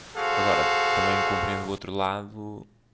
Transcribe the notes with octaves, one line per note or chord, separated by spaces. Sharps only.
F#4 G#4 A4 C5 F5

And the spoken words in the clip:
Agora, também compreendo o outro lado